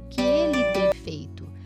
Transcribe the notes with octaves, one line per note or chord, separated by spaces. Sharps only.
G3
D5
G3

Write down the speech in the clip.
que ele tem feito,